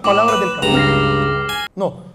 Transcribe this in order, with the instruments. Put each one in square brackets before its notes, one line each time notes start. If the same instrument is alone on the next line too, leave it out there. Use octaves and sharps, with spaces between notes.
[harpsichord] A2 [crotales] D6 F#7
[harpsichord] B4
C#2 G2 A#5
[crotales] F6 A#6 C7
[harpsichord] G#5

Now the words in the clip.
palabras del capítulo, no,